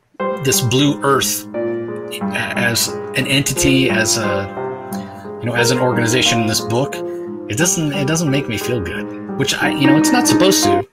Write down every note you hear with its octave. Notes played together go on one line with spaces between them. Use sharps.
G3 C5
G3
G#2
G#2
A#2 D5
G#3
G2
G2
G#3
G#3
F3
G2
G3 C5
C3
G2
G#3
G#3 A#4
C5
G2 D#4
A#2 F4
G#3
F3
G#2
G3
G3
G#2 G4
G#3
G#2
G3
G3 D#4
D#4
G#2
D#4
D4
D4
G#3 D#4
G#3 F4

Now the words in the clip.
this blue Earth as an entity as a you know as an organization in this book it doesn't it doesn't make me feel good which I, you know, it's not supposed to,